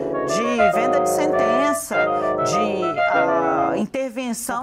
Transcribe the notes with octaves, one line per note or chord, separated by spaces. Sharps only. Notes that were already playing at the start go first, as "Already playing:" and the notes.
Already playing: D2 C#3 E3
C#5 D#5
D5 E5
C#5 D#5
D#5 F5
G#2 D#3 F#3 D#5 F5
D5 E5
G#2 D#3 F#3 D#5 F5
D#5 F5
D5 E5
E5 F#5
D#5 F5
E5 F#5
D#5 F5
E2 C#3 E3 D#5 F5
D5 E5
E5 F#5
D#5 F5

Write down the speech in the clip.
de venda de sentença, de ah, intervenção.